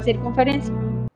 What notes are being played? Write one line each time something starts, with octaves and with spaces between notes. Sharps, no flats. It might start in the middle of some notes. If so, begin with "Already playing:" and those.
Already playing: B1 B2
B3
A3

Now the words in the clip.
circunferencia.